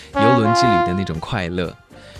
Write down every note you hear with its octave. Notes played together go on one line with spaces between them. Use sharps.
C#4
F4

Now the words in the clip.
游轮之旅的那种快乐。